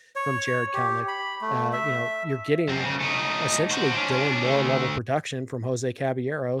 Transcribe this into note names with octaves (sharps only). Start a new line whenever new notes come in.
C#5
G4
B5
A3
E5
F#2 C4
C#3
A3 D#4
F#4 C5
C#4 D4
D2 A3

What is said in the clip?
from Jarred Kelenic. Uh, you know, you're getting essentially Dylan Moore level production from Jose Caballero.